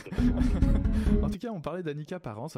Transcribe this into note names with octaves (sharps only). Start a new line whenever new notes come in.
B3
C#4
C#4
A3
G#3